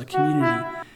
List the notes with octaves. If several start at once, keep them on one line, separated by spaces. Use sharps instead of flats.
F#4
E4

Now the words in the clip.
a community?